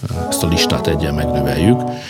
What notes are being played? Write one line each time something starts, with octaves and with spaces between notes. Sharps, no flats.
G#3 B3
A3 C#4
A3 C#4
G#3 B3
F#3 A3
E3 G#3
D3 F#3
B2 D3
B2 D3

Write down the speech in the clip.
ezt a listát egyel megnöveljük,